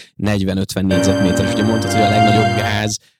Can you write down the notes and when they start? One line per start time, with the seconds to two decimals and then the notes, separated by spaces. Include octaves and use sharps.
0.91 G2 A#2 C#4 D5 G6
1.88 F5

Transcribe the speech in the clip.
40-50 négyzetméteres. Ugye mondtad, hogy a legnagyobb gáz